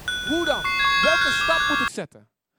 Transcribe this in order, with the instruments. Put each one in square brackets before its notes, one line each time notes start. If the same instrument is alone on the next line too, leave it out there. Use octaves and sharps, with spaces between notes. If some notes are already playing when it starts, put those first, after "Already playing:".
[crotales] F#6
F#6
F#6
C#6 C7
G#6
C#6
G#6
F6 G6
F#6 G#6
D6
G#6
F#6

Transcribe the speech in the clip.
hoe dan? Welke stap moet ik zetten?